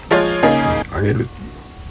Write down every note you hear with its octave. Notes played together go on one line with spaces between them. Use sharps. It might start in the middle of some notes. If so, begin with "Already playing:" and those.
F3 G#3 F4 C#5
C#3 A#3 D#4 G#4